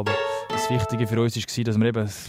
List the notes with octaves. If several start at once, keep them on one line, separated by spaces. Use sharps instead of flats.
A4 A#4 C#5 A5
A4 E5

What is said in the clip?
Aber das Wichtige für uns war, dass wir eben